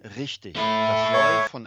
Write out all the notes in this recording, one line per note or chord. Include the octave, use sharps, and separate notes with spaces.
A3 E4
C#5